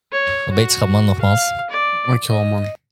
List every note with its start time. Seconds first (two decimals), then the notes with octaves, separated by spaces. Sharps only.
0.12 C#5
0.53 F#4
1.21 F5
1.70 D5
2.28 D#5